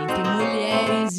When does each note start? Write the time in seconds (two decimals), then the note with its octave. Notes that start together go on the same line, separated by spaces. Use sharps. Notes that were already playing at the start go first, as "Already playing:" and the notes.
Already playing: F#4 A4
0.08 C4 D#4
0.24 C4 D#4
0.39 A#3 C#4
0.71 A3 C4
0.86 A3 C4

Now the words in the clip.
entre mulheres